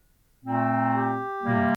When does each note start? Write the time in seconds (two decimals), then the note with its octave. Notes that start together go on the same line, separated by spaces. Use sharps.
0.44 A#2 A3 C4
0.93 G4
1.42 C3 G3 A#3